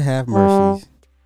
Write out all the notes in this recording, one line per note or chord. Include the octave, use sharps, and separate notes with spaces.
G3